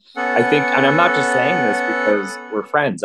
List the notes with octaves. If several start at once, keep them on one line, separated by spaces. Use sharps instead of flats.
B3 C#4 A4 F#5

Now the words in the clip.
I think, and I'm not just saying this because we're friends.